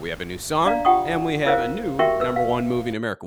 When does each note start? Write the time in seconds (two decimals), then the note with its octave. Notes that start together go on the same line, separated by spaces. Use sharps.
0.66 D4 D5 F5 A#5
0.85 F4 G4 F#5 G5 C#6 D#6
1.45 E4 A#4 C5 F5
1.99 F#4 G4 A#4 E5 G5 C#6
2.20 B4 E6
2.36 F5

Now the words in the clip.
We have a new song and we have a new number one movie in America.